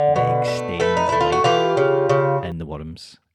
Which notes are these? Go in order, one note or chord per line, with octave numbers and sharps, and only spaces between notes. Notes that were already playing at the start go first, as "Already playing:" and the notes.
Already playing: D3
B2
A3
A3 A4 B4
D#4
A3 E4
F4
F#4
E3 F4 G4
C#3
C#3